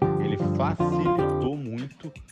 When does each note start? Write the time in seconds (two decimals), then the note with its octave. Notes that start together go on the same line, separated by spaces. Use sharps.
0.02 G2 D3 F3 G4
0.40 G2 D3 F3
0.79 F2 D3 F3 F4
0.92 F4
1.05 F4
1.18 F2 D3 F3 G4